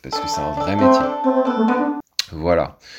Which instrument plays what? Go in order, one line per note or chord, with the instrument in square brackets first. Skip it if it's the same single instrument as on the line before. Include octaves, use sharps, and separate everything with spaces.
[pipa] D4 A4
A3
D4 A4
[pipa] A3 [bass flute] C4
[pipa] D4 A4
[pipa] A3 [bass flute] C4
[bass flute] C4
[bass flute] B3 [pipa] D4 A4
[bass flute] A3
[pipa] D3 [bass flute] B3
[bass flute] D4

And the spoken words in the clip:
Parce que c'est un vrai métier. Voilà.